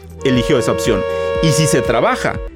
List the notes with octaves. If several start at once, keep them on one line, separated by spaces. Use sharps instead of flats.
A#4 C#5